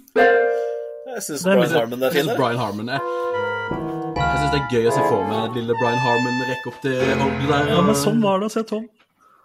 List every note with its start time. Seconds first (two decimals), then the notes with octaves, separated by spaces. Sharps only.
0.16 A#4 C5 D5 F5
2.96 F4 B4
3.33 G#2 A#4 B5
3.71 D#3 E3 F#5
4.16 C#2 D#3 F5 G#5 A5 B5 F6
4.84 D3 F3 A#3 E4 F4 G#4
5.08 A#3 C#4 A4
5.31 A2 C#3 F#4 G4 A4
5.75 A5
6.99 F1 C#2 A3 G#4 D#7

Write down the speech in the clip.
Jeg syns Brian Harmon er fin. jeg. Brian Harmon er Jeg syns det er gøy å se for meg den lille Brian Harmon rekke opp til orgelet der Ja, men sånn var det å se Tom.